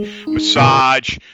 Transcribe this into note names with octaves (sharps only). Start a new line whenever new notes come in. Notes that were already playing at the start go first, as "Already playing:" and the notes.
Already playing: G#3 G#4
D#4
B2
A#2 D3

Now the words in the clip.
massage,